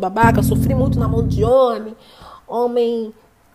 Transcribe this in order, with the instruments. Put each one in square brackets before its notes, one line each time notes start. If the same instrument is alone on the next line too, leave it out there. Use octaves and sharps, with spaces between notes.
[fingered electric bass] A1 F2 C3 A3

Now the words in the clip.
babaca, sofri muito na mão de homem, homem